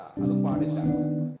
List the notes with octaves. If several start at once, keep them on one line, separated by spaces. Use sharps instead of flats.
C3 G3 D4
D#3 B3 D4
D#3 B3 D4